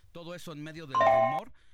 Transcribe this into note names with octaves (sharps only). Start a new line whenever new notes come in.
C6
E5
G5